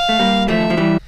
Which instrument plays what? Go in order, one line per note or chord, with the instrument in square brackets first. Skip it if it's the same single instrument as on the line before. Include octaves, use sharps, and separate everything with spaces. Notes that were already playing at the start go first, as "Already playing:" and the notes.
Already playing: [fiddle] F5
[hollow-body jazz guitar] A3
G3 A#3
[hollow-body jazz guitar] F3 A3 [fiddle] E5
[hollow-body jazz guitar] F3
E3 G3